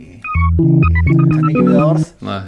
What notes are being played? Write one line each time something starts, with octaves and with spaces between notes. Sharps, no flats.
D#6
E2 C#6
C#3 E3
E2 D#6
B5
C#3 E3 C#6
D#6
D#3 D#6
E6
F#3 B3 D#6
E6
D#3 D#6